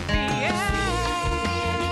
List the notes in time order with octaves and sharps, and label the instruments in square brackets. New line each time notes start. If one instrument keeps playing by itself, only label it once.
[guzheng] G#3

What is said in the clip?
fier.